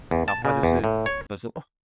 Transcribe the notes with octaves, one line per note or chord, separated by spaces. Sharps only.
E2
A5
C#3
E2
A2
C#5